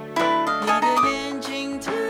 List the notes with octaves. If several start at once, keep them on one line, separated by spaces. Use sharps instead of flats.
E4 B4
D#5 F5
A4 D#5 F5 G#5
D#4 A4 A#5
D6 D#6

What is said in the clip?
你的眼睛特